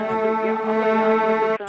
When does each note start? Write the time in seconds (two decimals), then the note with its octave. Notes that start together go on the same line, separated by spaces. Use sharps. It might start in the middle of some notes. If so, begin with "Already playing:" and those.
Already playing: A3
0.67 A3